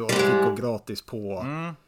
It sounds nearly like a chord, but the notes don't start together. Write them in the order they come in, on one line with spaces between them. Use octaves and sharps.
G3 G#2 E3 G#3